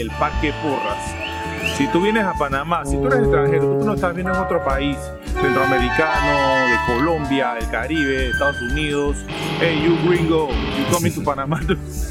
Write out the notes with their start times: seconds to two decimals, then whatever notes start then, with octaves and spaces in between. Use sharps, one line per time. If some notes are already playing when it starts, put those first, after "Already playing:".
0.09 A2 D5 A5
2.84 C#3
4.24 C#5 F#5 C6 D#6 F6 A#6
5.36 F#4 G5
5.89 G5 A5
6.09 E5 A5 B5
7.16 A#3
7.95 G6
9.30 D#3 F#3 A#3 E4 G#4
10.50 B2 A3 C#4 G4 G#4
10.69 G2 E4 C5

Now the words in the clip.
el Parque Porras. Si tú vienes a Panamá, si tú eres extranjero, tú que no estás viendo en otro país, centroamericano, de Colombia, del Caribe, de Estados Unidos, hey, you gringo, you coming to